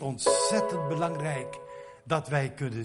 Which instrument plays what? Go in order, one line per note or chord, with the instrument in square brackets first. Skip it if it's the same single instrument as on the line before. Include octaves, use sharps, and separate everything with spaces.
[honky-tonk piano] G#4 B4 C#5 E5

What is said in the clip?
ontzettend belangrijk dat wij kunnen